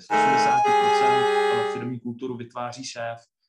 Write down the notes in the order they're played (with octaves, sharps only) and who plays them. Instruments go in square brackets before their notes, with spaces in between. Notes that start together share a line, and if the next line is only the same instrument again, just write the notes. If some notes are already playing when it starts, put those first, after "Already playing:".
[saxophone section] G#2 D#3 A3 [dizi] G#5
[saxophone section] G3 G#4